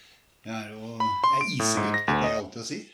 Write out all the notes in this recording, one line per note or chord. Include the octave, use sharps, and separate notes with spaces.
B5
C6
D7
A2
G#2
A#6
D2
D#5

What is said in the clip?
Jeg er jo jeg er isegutt, det pleier jeg alltid å si.